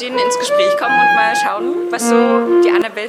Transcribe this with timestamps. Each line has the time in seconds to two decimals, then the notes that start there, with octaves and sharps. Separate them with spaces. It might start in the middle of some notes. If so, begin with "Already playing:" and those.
0.13 B4
0.49 D5
0.84 G#5
1.57 F4
1.98 A#3
2.47 F4